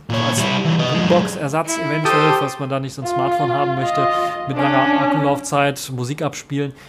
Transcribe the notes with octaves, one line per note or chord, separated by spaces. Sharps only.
A#2 C#5
G3 E4
E3 G3
B4 D#5
F#2 G#3
E4
G4 A4 C5 G5 D#6
F4
F4 D#5
C#4 D4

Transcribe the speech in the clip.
als Boombox-Ersatz eventuell, falls man da nicht so ein Smartphone haben möchte, mit langer Akkulaufzeit Musik abspielen,